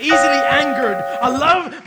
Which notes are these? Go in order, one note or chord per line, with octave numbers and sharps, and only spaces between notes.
C#5 F5 G5 D#6 F#6 A#6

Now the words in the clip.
easily angered, a love